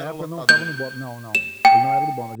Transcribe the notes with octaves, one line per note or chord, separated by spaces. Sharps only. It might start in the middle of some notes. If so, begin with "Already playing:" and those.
G6
E7
G5